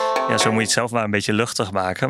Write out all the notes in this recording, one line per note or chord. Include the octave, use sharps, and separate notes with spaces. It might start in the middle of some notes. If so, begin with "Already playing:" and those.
Already playing: A3 C5
C3
F#3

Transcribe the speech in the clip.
ja, zo moet je het zelf maar een beetje luchtig maken.